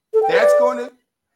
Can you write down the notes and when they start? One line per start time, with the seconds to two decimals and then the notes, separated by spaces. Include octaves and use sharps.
0.14 A4
0.23 G5
0.32 B4
0.41 D5